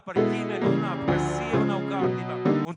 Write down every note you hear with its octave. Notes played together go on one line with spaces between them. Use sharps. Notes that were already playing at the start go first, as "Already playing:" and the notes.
B2 G#3 B3 E4 A4
C#3 E3 G3 A#3
D2 D3 F3
C#3 F3 G#3
B2 F#3 B3
D3 G3 A#3 D#4